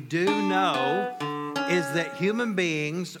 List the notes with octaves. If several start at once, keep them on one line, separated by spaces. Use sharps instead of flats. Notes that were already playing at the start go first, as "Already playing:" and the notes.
D4
B3
D3
C#4